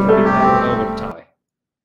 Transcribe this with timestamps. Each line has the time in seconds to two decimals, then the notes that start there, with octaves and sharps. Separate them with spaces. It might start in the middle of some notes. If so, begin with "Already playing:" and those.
Already playing: G3
0.09 C3 A3
0.25 A3 G4
0.41 C4